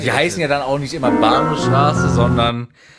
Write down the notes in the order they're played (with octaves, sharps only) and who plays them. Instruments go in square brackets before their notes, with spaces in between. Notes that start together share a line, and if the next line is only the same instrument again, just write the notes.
[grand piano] A#3 B3 D4 D#4 A4
A#4 C5 E6
B2 F3
C2 F2 F#4 F6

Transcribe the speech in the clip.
die heißen ja dann auch nicht immer Bahnhofstraße, sondern